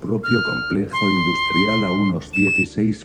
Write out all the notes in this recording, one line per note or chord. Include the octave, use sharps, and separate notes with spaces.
F6
C6
E7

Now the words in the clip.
propio complejo industrial a unos 16